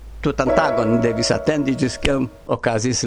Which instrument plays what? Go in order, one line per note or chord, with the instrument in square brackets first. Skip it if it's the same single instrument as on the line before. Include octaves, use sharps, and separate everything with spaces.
[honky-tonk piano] D#4 A#4 B4 C#5 E5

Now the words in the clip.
tutan tagon devis attendi gis kiam okazis